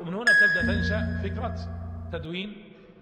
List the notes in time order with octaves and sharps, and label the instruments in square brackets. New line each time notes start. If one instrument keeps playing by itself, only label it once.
[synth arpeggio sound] G#6
[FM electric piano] B1 F2 A#3